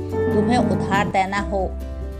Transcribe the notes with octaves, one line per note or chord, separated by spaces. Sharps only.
F#2 A4
D#3
G#3
F#2
D#3 G#3
F1
C#3 F3